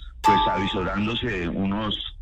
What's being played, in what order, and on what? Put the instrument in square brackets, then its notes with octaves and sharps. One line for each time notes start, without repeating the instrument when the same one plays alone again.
[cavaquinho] G#4 A5 B5 D6